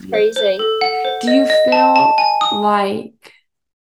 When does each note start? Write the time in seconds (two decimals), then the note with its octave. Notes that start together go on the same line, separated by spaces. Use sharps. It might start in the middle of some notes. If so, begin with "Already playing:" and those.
0.14 C5
0.36 C5
0.59 A4
0.81 F#5
1.05 C5
1.27 D#5
1.50 D#5
1.72 A5
1.96 A5
2.18 G#5
2.41 D#6